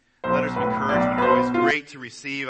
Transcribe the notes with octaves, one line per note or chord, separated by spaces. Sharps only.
B1 C5
A2 B4
B1 D5
B4
B2 C5
F4